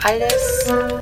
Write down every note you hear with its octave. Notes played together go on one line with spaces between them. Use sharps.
D5
C5
B4
C5
B3 D5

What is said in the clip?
alles